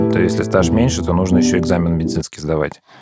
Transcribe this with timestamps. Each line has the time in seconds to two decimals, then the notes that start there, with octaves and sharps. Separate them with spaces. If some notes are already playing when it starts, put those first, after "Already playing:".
Already playing: A2 A3 E4 G4 B4
0.58 E2 E3 B3
1.31 B2 B3 D4 G4
2.03 B2 G3 E4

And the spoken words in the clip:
Если стаж меньше, то нужно еще экзамен медицинский сдавать.